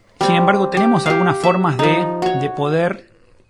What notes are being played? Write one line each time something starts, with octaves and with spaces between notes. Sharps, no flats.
G3 C4
G4
G4 F5
E5
F3 D#4
F#4 C#5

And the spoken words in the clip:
sin embargo, tenemos algunas formas de, de poder